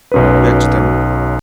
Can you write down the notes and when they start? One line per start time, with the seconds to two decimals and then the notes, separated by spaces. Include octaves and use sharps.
0.12 B1 F#2 B4